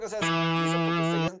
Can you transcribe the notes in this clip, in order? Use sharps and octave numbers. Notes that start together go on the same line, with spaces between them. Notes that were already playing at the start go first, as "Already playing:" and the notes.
E3